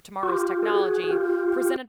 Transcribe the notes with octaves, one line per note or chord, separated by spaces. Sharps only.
F#4
F4 G4
A4
F#4 G#4
G#4
F4 G4